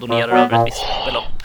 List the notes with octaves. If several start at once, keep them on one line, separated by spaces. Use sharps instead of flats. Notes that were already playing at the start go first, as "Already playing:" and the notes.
A#2
F#3 B3
A#2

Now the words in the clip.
donerar över ett visst belopp.